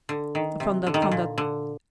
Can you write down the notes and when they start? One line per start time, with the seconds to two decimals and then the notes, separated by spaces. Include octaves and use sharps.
0.09 D3
0.35 D#3
0.60 C3
0.87 D3
0.94 D#3
1.02 D3
1.11 A#2
1.38 D3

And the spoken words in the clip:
van, dat, van dat